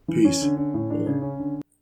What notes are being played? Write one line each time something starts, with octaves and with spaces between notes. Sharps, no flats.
E3
C#4
D3
C#4
A2
D4
C#3
C#4
D3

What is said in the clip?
Peace. Yeah.